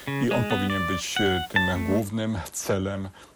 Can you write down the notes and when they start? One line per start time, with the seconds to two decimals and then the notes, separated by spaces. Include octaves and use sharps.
0.07 C#3
0.31 G#3
0.51 B3
0.70 D5
1.16 F#5
1.56 A5
1.76 A3